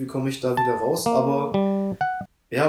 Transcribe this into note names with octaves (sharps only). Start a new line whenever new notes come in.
A5
A#3
G3
F#5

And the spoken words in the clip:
wie komme ich da wieder raus. Aber ja,